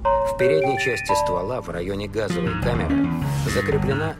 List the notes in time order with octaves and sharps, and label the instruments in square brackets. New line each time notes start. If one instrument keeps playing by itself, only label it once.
[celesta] C#5 A#5 C6
G4 C#5
G5 D7
A6 A#6 D7 D#7
D5 A5 B5
[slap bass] F3
G#2
F#1
D#2
C#4
E2
C#2
G2
G1
G#2